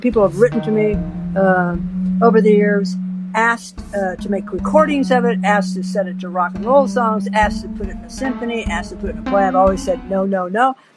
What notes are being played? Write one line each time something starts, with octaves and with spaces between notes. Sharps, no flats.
D3
D#3
F3
F#3
A3
G#3
G3
F#3
G#3
G3
A3
A#3
G#3
A3
G#3
A3
C4
C#4
B3